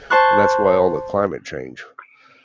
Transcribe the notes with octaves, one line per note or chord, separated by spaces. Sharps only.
C5 A5 C6 C#6 F#6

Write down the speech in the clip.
and that's why all the climate change."